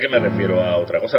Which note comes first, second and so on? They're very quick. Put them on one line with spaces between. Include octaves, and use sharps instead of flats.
F3 A2 F#2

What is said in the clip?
que me refiero a otra cosa.